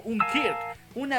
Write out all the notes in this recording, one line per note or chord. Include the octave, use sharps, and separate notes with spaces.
A#4 F5 G#5 A5 E6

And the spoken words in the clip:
un Kirk, una